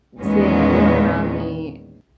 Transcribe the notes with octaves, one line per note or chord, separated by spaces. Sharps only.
E2 A#2 D#3 G#3 B3 C#4